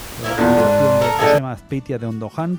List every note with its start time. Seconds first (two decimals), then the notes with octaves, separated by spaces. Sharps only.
0.24 A#3 C4 E4
0.38 E2 A#2 D4
0.57 G#2
1.01 A4 A#4
1.19 A1 D3 D#4 G#4 A4 A#6